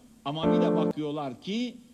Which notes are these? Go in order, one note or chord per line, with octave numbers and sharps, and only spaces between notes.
F3 A3 D4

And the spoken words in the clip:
ama bir de bakıyorlar ki